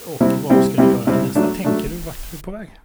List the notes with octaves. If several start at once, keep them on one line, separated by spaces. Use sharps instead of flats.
C3 G3 C4 E4
C3 G3 C4 E4
C3 G3 C4 E4
C3 G3 C4 E4
F#3 A3 D4
F#3 A3 D4